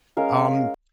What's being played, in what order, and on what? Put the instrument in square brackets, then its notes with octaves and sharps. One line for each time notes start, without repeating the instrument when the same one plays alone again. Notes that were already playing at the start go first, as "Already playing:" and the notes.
[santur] G#3 C#4 A#4 F5